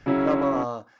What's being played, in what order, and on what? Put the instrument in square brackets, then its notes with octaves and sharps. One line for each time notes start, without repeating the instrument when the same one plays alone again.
[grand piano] C#3 F#3 C#4 E4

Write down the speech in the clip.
那么